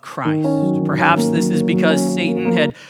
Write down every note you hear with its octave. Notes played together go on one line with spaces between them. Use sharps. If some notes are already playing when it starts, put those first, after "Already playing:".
D#3
C#4
F#3
D#3
C#4
A#3
F#3
A#3
F#3
C#4
C#4
A#3
A#3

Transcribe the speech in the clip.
Christ. Perhaps this is because Satan had